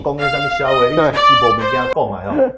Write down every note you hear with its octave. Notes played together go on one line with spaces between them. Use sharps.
F5
D#5
D5
C5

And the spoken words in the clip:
公跟下面消维，你去西伯明跟他讲嘛，